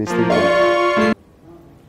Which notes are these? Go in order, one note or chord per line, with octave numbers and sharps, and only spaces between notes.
F3 A#3
F4 D5 C#6
A3 E4 F4 C7